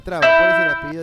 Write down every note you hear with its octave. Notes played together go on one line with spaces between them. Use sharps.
E4 G6